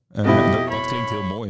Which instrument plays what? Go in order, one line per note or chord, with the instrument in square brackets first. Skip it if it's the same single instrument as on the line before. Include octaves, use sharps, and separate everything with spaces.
[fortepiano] F2 B2 E4 [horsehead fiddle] G4 D#5
[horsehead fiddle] C#5 B5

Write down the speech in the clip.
Eh, en dat, dat klinkt heel mooi.